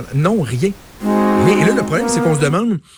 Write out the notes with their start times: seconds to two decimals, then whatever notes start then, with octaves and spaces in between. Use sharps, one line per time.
1.02 G#3 C4 D#4 F#4
1.95 A#3 B3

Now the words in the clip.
Non, rien. Rien. Et là, le problème, c'est qu'on se demande